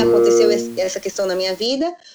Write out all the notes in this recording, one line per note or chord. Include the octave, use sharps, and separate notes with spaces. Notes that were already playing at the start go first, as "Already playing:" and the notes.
Already playing: A#2